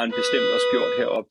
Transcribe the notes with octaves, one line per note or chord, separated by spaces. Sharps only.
B4 D#6